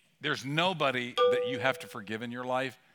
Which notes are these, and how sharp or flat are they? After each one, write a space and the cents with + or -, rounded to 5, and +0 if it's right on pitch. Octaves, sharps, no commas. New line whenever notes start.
B4 +0 G5 +0 D6 +30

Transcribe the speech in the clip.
there's nobody that you have to forgive in your life,